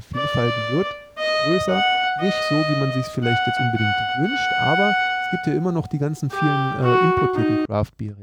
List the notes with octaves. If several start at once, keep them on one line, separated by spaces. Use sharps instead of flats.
D5
D#5
F#5
D#5
F#5
F#5
F#5
G4
F#4
D#4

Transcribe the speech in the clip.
Vielfalt wird größer. Nicht so, wie man sich es vielleicht jetzt unbedingt wünscht, aber es gibt ja immer noch die ganzen vielen äh, importierten Craft-Biere.